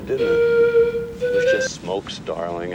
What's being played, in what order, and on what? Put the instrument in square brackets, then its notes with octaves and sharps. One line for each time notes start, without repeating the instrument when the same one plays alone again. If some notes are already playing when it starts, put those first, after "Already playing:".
[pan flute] A#4
B4
B4
C5